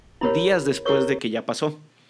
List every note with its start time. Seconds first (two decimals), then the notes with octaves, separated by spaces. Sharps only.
0.21 E4 G4 A#4 C#5 B5
0.85 E4 G4 A#4 C#5 C#6